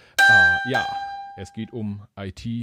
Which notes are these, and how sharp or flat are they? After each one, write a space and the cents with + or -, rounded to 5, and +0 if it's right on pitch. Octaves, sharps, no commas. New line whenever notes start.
G5 +10
G5 +25